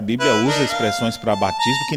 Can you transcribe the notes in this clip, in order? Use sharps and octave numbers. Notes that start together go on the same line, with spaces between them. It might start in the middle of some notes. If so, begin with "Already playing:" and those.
E4 B4
D4 D#4 A#4
F5
A5
A5 A#5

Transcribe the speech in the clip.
Bíblia usa expressões para batismo que